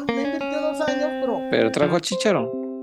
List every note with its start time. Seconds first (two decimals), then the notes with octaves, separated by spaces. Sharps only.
0.09 A#3
0.25 C#4
0.41 C#4
0.88 C4
1.82 F3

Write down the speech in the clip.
no invirtió dos años, pero Pero trajo a Chicharo.